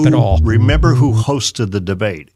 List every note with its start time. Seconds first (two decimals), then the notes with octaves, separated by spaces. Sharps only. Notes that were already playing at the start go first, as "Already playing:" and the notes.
0.05 C3
0.31 D#2
0.50 G#2
0.72 A1
0.84 B2
1.08 A2